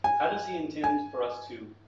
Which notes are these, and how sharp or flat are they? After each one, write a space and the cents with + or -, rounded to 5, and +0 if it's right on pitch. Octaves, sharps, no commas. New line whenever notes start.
G#5 -15
G#5 +5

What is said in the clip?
How does he intend for us to